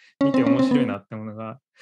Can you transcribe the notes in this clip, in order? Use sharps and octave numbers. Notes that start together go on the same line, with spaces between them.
C#4
C4
C#4
C4
B3